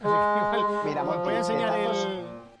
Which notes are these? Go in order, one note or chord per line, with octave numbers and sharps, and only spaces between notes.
G#3
G#3
G#3
G3
F3
A#2